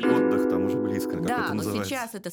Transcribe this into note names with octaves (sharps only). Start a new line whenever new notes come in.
C4 D#4 F4 F#4 G#4 B4